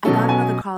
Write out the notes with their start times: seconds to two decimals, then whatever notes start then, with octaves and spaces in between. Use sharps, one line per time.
0.05 B2 F#3 C#4 A4
0.29 G#5